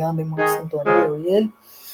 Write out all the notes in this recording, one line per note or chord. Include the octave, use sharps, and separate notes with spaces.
D#3 G#3 D#4 G#4
C#3 F3 G#3 F4 G#4